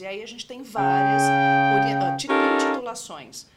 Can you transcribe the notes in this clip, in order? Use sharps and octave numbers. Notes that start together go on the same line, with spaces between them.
C#3 G5
C#4 D#4 F4 G4 A4 A#4